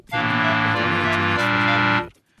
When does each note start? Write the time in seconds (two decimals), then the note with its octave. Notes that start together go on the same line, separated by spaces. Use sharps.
0.11 A2 E3 A#3 D4 F5
0.43 E5
0.74 G2 E3 A#3 F4 D5
1.05 E5
1.36 A#2 G3 D4 D5
1.67 F5